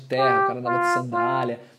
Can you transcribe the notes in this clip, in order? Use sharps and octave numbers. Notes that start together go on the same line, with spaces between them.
G4
F4
F4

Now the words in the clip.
terra, o cara andava de sandália.